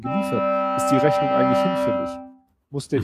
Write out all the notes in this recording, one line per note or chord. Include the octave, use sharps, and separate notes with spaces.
G3 C4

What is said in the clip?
geliefert, ist die Rechnung eigentlich hinfällig. Muss der Mhm.